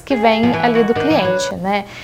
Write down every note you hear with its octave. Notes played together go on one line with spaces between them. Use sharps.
G#4
G#4
F3
E3 B3
F#4
D#3 D4
E3
B4
F#3